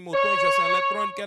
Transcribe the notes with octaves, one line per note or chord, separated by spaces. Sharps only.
C#5